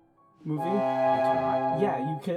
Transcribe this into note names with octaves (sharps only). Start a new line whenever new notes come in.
C3 E5 G#5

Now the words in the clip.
movie. interactive. Yeah, you can.